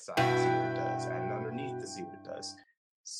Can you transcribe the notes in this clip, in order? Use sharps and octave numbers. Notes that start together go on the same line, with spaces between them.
G2 B2 E4 F#4 B4 G5